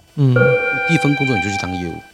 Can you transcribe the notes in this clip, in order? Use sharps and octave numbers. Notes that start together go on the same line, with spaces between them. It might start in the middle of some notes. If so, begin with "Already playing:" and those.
B4 G5